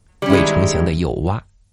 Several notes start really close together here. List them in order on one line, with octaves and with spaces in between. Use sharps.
G3 C#4 E4 G#3 D#3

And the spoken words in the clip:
未成型的幼蛙